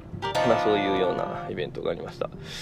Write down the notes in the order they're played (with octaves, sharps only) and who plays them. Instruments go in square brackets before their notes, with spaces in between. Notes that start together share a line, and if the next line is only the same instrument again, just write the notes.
[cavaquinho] G4 A#4 D5
[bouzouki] F3 B3 D4 [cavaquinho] D#4 F4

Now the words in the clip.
まあ、そういうようなイベントがありました。